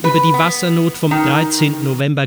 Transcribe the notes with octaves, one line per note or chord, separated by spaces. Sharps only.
B4
B3
D#3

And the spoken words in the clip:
über die Wassernot vom 13. November